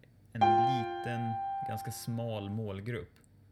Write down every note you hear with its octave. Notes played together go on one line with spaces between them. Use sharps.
F4 G5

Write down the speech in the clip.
en liten, ganska smal målgrupp.